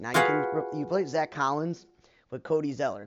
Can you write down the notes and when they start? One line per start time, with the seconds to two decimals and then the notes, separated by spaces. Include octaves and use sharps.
0.14 F4 F#4 G#4 B4 F5 F#5